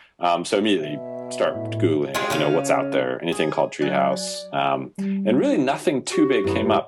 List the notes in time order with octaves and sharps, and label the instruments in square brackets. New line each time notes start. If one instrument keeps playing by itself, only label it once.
[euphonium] B2 [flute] E5
[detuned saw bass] A2
[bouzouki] G#3 F4 G4 G#4
C#3 C#4 F5
G#4
[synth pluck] F#3 G#5 F#6 [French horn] D5
[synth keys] G3
D#4
[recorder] F#4 [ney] G4
[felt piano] F#2 [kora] E3 F#3 B3
[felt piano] C#2 G#2 [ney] G4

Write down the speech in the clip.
Um, so immediately start googling it you know what's out there anything called treehouse. Um, and really nothing too big came up.